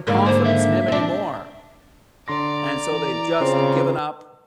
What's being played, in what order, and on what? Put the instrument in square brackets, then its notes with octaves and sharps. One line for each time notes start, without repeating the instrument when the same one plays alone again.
[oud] G#2 D3 A#3
[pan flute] C5
E5
[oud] C4 D4
[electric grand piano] D3 C6 A#6 [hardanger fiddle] D5 A#5
[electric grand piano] E3
[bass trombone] C#3 [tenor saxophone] C4 [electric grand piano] F4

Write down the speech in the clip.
confidence in Him anymore. And so they've just given up